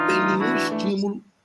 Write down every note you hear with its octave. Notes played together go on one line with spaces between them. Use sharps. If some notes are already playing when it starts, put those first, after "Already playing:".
Already playing: E3 D4 D#4 F4
A3
E3
D4 E4 F#4
E3
A3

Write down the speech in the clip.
tem nenhum estímulo